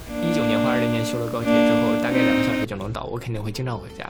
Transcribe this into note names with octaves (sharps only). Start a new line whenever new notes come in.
A#3 D4
A#3 D4
C4 D#4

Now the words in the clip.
一九年或二零年修了高铁之后，大概两个小时就能到，我肯定会经常回家。